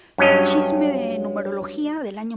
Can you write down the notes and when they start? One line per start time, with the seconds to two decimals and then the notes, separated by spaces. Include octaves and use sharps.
0.18 G2 F#3 C#4 D#5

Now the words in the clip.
chisme de numerología del año